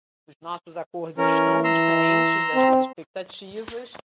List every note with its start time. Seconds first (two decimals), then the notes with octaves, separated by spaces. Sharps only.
1.18 E3 C#4 A#4
1.64 A#5 C6 E6
2.54 C4